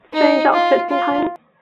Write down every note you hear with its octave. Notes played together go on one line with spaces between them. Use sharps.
D#4
F4
F4